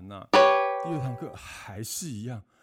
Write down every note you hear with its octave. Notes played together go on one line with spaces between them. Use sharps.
G4 B4 C#5